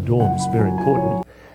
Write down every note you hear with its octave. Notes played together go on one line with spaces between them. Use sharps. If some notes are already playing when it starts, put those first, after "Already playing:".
Already playing: F#1
F#2 F#5
B5
F#3 G#5
G#5
F#3 C#5